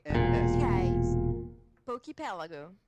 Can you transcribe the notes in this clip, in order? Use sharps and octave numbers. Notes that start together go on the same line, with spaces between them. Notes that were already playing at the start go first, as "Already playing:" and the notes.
E1 A#2